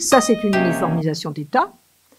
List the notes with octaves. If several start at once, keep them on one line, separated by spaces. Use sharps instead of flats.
D#5 D#6
C3 A#3 C#4 G4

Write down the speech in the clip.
Ça, c'est une uniformisation d'État.